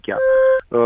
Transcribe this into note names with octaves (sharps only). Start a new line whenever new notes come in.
C5